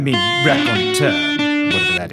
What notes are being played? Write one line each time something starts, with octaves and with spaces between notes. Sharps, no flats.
F4
C#4
D4
F4
F#4
D4
D4
F#4